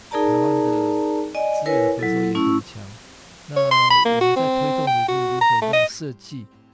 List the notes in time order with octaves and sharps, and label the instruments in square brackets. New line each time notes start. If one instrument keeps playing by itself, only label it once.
[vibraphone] D#4 G#4 A#4 D5 A5 A#5
D5 D#5 G#5
E4 A#4 B4 C#5 G#5
F#3 E4 A4
A3 C#4 E4 C#6 E6
[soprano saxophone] C#5
C6
B5
A#3
F#4
C4
G5
F#4
A#5
A3
D#5